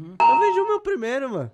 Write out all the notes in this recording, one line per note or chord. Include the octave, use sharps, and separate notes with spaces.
A#5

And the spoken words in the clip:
Eu vendi o meu primeiro, mano.